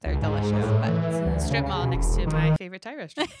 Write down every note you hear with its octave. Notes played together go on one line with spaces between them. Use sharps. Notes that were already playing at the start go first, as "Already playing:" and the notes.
C#2
G#2
A2
E3
D2
C#3
B2
E1
D#3